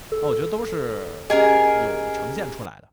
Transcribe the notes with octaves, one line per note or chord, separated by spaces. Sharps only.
A4
C#4 G4 G#4 A#4 D#5 G#5